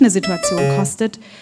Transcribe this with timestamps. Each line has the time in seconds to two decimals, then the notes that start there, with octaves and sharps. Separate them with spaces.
0.23 E5
0.43 D5
0.58 C#3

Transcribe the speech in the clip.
eine Situation kostet,